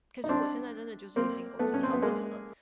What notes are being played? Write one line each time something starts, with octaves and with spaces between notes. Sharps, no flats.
D#4
C4 D4
A#3 C4
A3 B3
C#4
C4
B3
G#3 A#3